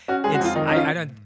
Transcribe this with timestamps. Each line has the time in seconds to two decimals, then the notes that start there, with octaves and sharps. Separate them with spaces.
0.08 C#4 F#4
0.24 G#3 G#4
0.34 F#4
0.40 F2
0.45 F4
0.55 D#3 D#4
0.67 C#4 D#4
0.76 F4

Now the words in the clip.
it's I, I don't hmm.